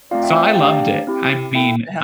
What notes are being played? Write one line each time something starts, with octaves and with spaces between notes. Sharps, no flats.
A3 C4 F4 D5 F5
E5 G5
C5 E5
F5
G5
A3 D4 G4 D5 F5
C4 E4 G4
A#3 E4 A4 E5 G5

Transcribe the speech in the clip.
so I loved it. I mean, Yeah.